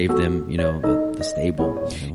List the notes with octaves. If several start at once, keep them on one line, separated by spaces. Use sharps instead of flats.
B3 F#4 A4
C#5
D#4 A4 D#5
D#5
B3 E4 G#4 C#5
C#5